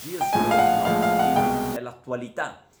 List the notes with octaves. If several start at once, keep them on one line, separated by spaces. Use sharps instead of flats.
G5
A#1 A2 F3 G#3 G#5
F5
F#5
A#1 A2 F3 G#3 F5
F5
F#5
C2 B2 G#3 G5